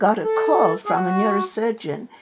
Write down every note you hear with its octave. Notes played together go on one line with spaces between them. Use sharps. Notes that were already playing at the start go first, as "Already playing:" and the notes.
A4
G#4
F#4